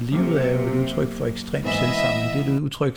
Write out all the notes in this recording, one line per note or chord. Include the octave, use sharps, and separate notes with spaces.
F#2 C3 A#3
G#2 E3 B3 D#5 E5 B5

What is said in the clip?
livet er jo et udtryk for ekstrem selvsamling. Det er et udtryk